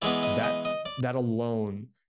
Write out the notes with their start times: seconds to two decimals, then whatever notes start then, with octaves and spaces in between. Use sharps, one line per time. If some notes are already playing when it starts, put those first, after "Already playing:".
0.02 E3 G#3 B3 D5
0.23 D#5
0.43 D#5
0.65 D#5
0.85 D5